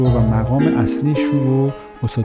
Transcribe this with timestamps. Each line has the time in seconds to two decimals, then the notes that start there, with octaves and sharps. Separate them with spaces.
0.05 C2 B2 C5 D#5 E5
0.59 A#3 C4 E4 G4 A#4
1.14 D4 A4 C5 B5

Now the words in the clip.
و مقام اصلی شور رو استاد